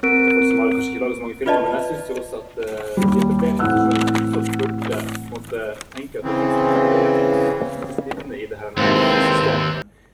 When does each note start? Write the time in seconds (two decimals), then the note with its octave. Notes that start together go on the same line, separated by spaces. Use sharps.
0.03 C4 A#4 D7
1.46 F4 B4 D5 D#5 A5
2.97 D#2 G3
3.59 A2 E3 C4 F#5 E6 F#6
6.23 C#3 E3 C4
8.77 D#2 G#2 C3 E3 A#3 C4